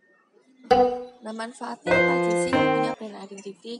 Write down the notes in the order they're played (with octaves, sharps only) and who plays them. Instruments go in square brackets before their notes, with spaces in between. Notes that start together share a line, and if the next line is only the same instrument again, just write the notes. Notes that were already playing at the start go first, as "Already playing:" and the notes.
[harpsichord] B3
[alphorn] F3 [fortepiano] B4 C5
[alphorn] D#3 [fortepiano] C4